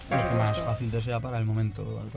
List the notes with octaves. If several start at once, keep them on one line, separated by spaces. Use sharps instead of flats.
C4 G4 C#5 D#5 F5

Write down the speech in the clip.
Por lo que más fácil te sea para el momento.